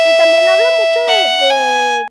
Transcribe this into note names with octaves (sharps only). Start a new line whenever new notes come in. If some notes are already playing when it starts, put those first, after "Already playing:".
Already playing: E5
F#5
G#5